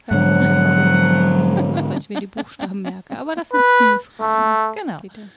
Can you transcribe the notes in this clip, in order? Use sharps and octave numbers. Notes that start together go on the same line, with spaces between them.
G#2 D3 F3 F#3 F#5
B4
A3